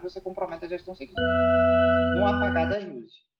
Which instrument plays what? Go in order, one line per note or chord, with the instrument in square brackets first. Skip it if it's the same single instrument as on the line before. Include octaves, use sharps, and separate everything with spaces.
[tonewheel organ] F2 B3 F#6 [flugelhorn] E5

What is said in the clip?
e você compromete a gestão seguinte. No apagar das luzes.